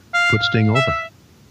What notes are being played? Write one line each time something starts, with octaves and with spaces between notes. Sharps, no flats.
F5
E5